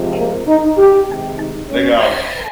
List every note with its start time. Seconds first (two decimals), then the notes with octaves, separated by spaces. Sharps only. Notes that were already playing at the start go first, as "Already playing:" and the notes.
Already playing: C3 F3 G#3
0.16 A#3
0.47 D#4
0.77 G4
1.08 C3 D#3 G#3
1.39 D#4
1.69 C#4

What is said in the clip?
Legal.